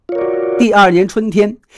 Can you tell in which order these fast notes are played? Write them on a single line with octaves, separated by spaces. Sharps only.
F4 C#5 A#4 D5 F#4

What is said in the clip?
第二年春天，